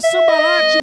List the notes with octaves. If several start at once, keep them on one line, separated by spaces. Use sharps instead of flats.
E5
D#5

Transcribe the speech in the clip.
Sambalate e